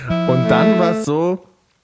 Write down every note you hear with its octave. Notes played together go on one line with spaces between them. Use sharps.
F3 E4
A3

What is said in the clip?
und dann war es so,